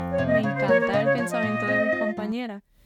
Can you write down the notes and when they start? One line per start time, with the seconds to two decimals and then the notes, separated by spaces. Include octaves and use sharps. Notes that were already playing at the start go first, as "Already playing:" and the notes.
Already playing: F2
0.11 C#5
0.18 C3
0.27 D#5
0.43 C#3 C#5
0.56 C5
0.68 A#3 C#5
0.80 C#5
0.93 C#3 D#5
1.05 C#5
1.17 F3 C#5
1.30 D#5
1.43 A#2
1.67 C4
1.92 F4
2.17 G3